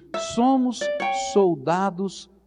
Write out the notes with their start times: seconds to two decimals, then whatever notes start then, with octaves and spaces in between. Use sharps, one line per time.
0.14 E5
0.81 D5
1.00 C#5 G5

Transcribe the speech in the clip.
Somos soldados